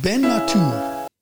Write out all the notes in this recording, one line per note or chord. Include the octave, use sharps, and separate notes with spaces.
C#3 E4
E3
C#3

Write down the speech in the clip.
ben natuur.